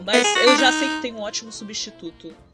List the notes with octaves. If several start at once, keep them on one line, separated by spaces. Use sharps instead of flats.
B3
G#4
F#4
D4
D#4